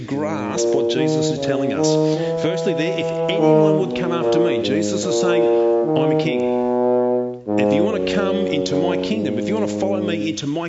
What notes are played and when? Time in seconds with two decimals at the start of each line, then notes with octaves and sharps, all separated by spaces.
0.12 G#2
0.53 A#2
0.94 D#3
1.34 C#3
1.75 D#3
2.16 E3
3.39 D#3
3.80 B2
4.20 A#2
4.62 G#2
5.02 A#2
5.83 D#3
6.24 B2
7.47 G#2
7.87 F#2
8.69 F#2
9.09 G#2